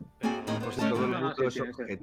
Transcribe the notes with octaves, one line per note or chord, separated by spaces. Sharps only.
A#3 C4 F#4 G#4 D5 G#5
D#2 A2 D#3 C4 G#4 D#5
B3 C5
A3 C#4 D#5 A5
B2 D#3 G3 A3 C4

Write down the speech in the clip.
Pero. José, eso- todo el mundo es objetivo.